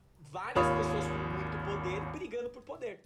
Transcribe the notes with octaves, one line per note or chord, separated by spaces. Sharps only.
G#1 D#2 F4 C#5 B5 D#6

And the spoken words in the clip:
várias pessoas com muito poder brigando por poder.